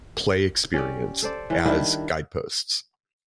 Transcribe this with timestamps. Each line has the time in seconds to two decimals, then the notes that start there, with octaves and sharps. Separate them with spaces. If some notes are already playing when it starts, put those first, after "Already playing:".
0.74 C#4 G4 D5
1.22 A4 C5 D5
1.50 E3 C#4
1.65 D#3 G3 D4 E4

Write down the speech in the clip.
play experience as guideposts.